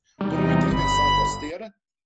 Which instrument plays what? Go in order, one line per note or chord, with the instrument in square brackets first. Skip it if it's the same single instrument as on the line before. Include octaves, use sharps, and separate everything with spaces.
[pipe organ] E2 C3 D#4 [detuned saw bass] G3
[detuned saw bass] G1 [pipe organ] B5